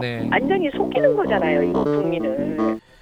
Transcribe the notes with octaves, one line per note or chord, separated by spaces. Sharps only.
D#1
D#1
B1
D3
C2
F2
C2
D3
E3
A2
G1
A2